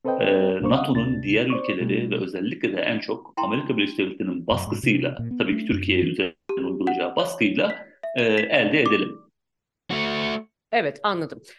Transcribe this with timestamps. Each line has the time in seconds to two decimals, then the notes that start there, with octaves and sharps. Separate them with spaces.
0.05 C4 A4 B4 C5 D#5 G5
0.61 C2 B2 A#3 C5 C#6
0.74 D#5 F5 F#5 D#6
0.94 D2 C3 D4 A6
1.50 C5 D5 C#6
1.81 B2 G3 A3
3.37 E4 G5 A5 A#5 C6
4.51 F#2
4.67 G#2
4.83 C3
5.19 A#2
5.31 B3
5.52 A3
5.72 F#2
6.02 E3
6.49 G4
6.87 F#5
7.20 C#5
7.70 B6
8.03 E5
8.19 D#7
8.38 B6
8.57 D5
8.86 D6
9.91 A3 F#4